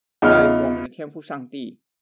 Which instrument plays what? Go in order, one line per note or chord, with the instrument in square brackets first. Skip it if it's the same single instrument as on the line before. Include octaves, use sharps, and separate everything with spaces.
[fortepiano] E2 C#3 D#4 F4 F6